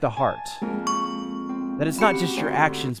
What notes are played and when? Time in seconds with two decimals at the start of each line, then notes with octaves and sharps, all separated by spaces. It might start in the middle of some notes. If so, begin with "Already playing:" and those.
0.17 G#5 A5
0.62 F2 G#3 A#3 A#4
0.87 C#6
1.49 C4
1.99 C#4 F#4 G4 B5 C#7
2.37 D2 C5